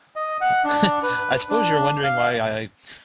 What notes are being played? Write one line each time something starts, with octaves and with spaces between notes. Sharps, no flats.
D#5
F#5
D4
B4
D4
F5